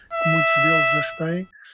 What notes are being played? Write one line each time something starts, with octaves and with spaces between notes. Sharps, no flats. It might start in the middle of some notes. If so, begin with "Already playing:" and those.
E5